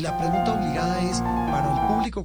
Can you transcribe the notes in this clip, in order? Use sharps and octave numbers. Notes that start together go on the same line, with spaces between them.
F3 G5
F3 F#5
F5
A#2 F#5
A#2
F3 F#5
F3
A#2
A#2 A5
G#5
E3 G5
E3
G5
A2 F#5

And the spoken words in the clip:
la pregunta obligada es, para el público